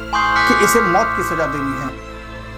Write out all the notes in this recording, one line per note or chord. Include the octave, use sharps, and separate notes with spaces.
G#5 C6 C#6 D#6 G6 C7
G#5 D6 F6 F#6 B6 C#7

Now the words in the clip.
कि इसे मौत की सजा देनी है।